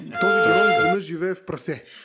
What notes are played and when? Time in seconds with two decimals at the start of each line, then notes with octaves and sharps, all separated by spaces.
0.16 A4 F5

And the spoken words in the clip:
този геном изведнъж живее в прасе.